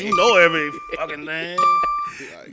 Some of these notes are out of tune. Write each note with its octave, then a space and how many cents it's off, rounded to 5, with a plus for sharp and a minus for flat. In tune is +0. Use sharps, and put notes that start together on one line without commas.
D6 +15
D6 +5